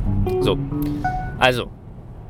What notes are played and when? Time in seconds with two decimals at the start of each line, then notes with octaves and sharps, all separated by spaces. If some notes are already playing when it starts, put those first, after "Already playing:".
0.06 G2
0.26 F#4
0.41 C#3
0.72 D3
1.04 F#5